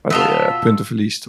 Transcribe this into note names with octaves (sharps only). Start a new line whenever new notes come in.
B2 F4 D#5 E5 A5